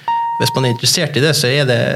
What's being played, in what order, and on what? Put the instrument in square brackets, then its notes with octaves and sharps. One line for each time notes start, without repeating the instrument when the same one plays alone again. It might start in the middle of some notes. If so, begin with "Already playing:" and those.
[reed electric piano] A#5